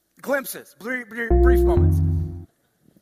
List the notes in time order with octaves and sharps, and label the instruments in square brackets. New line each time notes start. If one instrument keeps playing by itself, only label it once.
[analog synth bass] B1 [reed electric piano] F4
[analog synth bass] F2 [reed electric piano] D#3